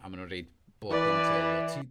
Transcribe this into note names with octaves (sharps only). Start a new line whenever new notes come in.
E3 B4 D5